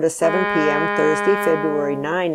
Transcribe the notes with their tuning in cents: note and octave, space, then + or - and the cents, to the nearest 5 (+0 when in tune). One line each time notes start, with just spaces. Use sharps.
G#3 -25